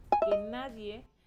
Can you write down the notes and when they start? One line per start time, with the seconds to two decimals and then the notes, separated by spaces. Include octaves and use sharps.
0.12 G#5
0.22 E5
0.31 D#5